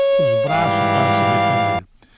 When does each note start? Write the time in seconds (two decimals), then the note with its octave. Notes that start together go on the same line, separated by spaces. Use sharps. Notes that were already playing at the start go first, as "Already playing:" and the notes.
Already playing: C#5
0.50 G#2 E3 G3 F5